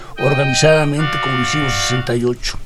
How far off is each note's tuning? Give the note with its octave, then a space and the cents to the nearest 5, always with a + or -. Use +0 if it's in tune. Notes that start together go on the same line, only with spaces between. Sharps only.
D#5 +0 G5 +0
F#4 +0 D5 +20 F5 +0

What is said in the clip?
organizadamente como lo hicimos en 68.